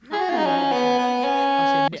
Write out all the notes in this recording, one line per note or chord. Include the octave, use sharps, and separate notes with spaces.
G#4
F#4
F4
D#4
C#4
B3
B3
C#4